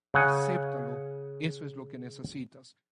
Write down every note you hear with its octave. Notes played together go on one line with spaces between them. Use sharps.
C#3 F#5 G#5